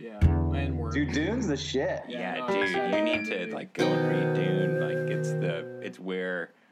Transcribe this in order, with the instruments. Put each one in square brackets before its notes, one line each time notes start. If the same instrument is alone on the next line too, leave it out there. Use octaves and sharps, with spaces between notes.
[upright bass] E2 D3
[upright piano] G3
G#6
G4
D#4
D7
[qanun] B2 D#4 G5 [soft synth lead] D#3 [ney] C5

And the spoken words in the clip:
Yeah, and worm. Dude, Dune's the shit. Yeah, Yeah, no, dude, you need to movie. like go and read Dune. Like it's the it's where